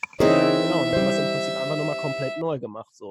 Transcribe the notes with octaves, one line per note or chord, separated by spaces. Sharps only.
E3 C4 D#4 G#4 A#4 C#5 E5
G3 C5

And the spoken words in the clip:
Ähm, genau, und dann haben wir es im Prinzip einfach nochmal komplett neu gemacht so